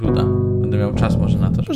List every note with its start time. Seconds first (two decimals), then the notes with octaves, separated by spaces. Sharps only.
0.04 G1 B2
0.94 E1 A#1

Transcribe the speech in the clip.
uda. Będę miał czas może na to. Żeby...